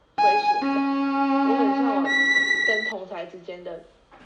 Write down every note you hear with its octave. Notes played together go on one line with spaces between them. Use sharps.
G#5
C#4
B6